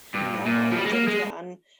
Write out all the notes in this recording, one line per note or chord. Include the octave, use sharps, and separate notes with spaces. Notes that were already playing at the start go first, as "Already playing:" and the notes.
G2
A#2
F3
G3
G#3
A#3
G#3